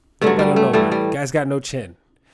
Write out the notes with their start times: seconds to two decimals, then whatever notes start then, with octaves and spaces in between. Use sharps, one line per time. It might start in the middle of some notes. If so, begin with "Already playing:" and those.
0.21 G2 D3 F#3 A3
0.39 G3
0.56 A3
0.73 A2 E3 G3 A3
0.92 G3